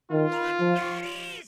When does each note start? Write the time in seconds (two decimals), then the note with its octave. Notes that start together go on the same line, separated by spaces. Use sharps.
0.11 D#3 F4
0.60 F3